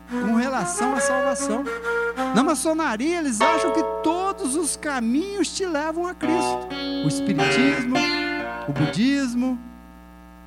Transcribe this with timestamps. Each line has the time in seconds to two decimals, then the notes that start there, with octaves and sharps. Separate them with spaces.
0.08 B3
0.57 F4
0.76 G#4
0.95 C#5
1.38 C#4
1.64 A#4
1.82 A#4
2.16 C4
3.40 A4 C#5 E5 A#5
6.23 B2
6.70 C#4
7.38 D#2 C#3 G4
7.95 D4 F4
8.39 A#2
8.76 D#2 C#4